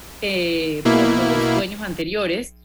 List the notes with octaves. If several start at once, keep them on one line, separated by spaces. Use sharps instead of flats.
B2 A#3 E4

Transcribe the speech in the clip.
eh, por los dueños anteriores.